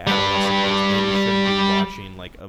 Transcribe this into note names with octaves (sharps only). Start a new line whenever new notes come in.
G3 B4